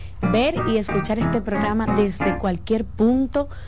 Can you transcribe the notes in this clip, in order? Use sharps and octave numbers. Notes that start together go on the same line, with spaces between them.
A#2 G3 A#3 D4
A#2 F#3 A#3 D#4 G4
D#3 F#3 A#3 D#4 G4
E2 C3 E3 G#3
G#2 F3 G#3 C#4
B2 G#3 C4 D#4 F#4
C#3 F3 A#3 D4 F4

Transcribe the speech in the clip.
ver y escuchar este programa desde cualquier punto